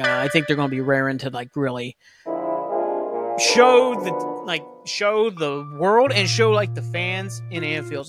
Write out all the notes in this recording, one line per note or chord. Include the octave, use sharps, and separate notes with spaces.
D5 F#6 G#6 B6
A#2 D3 F3 G#3 E4
C3 G#3 A#3 D4 F4 G#4
A#2
G#1 D2 C#3 D4 A#4 B4
B2 D3 F3 F#3 B3
D6
A#2
D5
F4